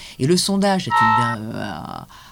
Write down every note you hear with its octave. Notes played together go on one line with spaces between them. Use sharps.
A5 A#5 C6 E6